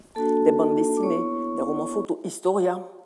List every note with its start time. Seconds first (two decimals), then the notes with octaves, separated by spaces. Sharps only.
0.15 A#3 D4 F#4 A4 A5
0.97 D6
1.03 B3 E4 C#5 C#6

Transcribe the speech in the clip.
Des bandes dessinées, des romans photos, Historia,